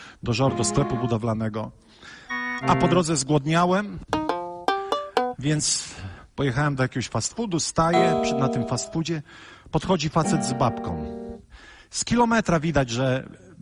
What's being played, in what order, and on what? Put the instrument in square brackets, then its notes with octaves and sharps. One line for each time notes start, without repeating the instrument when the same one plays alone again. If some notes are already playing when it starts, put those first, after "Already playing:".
[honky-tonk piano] A#1 [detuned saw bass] G#3 [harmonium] F4
[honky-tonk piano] F#4 C#6
[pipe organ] B3 C#6 A#6
[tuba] C3 [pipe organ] A3 A#4 F5
[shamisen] D#4
F3
G4
D5
B3
[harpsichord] G#3 E4 [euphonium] A#3 [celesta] G4 F#5
[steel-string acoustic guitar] G3 A3 A#3 F#4 G4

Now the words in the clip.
do żor, do sklepu budowlanego. A po drodze zgłodniałem, więc pojechałem do jakiegoś fast foodu, staję przy, na tym fast foodzie, podchodzi facet z babką. Z kilometra widać, że